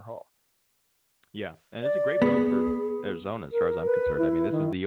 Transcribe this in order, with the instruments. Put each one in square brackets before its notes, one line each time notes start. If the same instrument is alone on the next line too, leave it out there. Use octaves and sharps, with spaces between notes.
[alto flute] D5
[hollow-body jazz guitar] B3 [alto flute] G#4
[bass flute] A#4
B4
E4
D#3